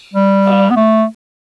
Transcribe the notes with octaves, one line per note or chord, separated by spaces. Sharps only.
G3
B3
A3